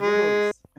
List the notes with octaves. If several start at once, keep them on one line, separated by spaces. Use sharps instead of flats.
G#3